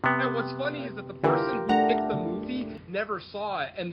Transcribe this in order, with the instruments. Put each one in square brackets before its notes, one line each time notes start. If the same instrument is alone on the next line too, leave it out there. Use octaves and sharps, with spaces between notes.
[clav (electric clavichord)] C3 B3 [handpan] G4
[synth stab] D3 E3 [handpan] F4 G4 A#4
[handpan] A3 D4 [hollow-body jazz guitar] F#5 [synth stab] A#5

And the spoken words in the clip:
and what's funny is that the person who picked the movie never saw it, and